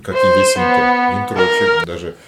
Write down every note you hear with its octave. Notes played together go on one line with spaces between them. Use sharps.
C5
B3
A#4